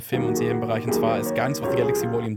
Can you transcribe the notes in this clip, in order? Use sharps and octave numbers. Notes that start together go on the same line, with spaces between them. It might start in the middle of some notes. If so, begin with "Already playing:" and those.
D#2 D#3 F#3 F4
F#4
G#4
F#4
D#2 D#3 F#3 G#4
C5
C#5
C#2 C3 F#3 C#5
G#4
F4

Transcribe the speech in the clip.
Film- und Serienbereich. Und zwar ist Guardians of the Galaxy Volume